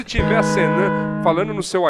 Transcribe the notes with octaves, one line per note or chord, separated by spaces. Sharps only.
D#3 G#3 B4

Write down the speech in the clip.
estiver acenando, falando no seu